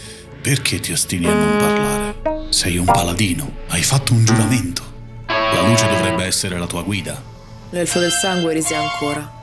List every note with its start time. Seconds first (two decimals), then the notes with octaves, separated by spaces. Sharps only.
1.24 G#3
2.26 D#4
2.88 G3 A#3 F5
4.28 A2
5.30 E4 C#5
7.90 F5 E6 G6
8.63 F5 C6 C#6 C#7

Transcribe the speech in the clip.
Perché ti ostini a non parlare? Sei un paladino, hai fatto un giuramento. La luce dovrebbe essere la tua guida. L'elfo del sangue rise ancora.